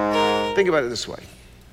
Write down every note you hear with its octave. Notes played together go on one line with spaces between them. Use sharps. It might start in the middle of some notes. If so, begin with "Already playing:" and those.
Already playing: G#2
A#4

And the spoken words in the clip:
Think about it this way.